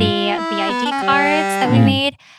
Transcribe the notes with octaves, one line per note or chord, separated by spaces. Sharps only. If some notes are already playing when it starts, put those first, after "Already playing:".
Already playing: F4
E4
B3
D4
C#4
G3
D3
C#3